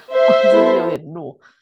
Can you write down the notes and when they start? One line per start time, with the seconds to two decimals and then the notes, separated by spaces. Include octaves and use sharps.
0.12 C5 E5
0.52 B3 E4 A4